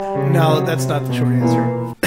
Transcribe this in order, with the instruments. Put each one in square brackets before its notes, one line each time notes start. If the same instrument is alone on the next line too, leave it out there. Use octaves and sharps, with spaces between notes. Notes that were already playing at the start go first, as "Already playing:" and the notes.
Already playing: [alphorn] G3
[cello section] C#3
[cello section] C3 [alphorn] F#3
[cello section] C3
B2
[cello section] A#2 [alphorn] E3